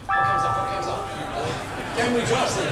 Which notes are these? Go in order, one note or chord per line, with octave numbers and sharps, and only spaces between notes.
G5 D6 E6 G#6 A6